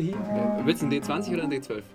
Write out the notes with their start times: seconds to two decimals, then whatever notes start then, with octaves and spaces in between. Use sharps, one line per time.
0.13 G#2
0.17 F#3
0.24 G#3
0.36 A#2
0.58 A#2
0.80 A#2
1.02 G#2
1.25 A#3
1.34 D#4
1.41 C#4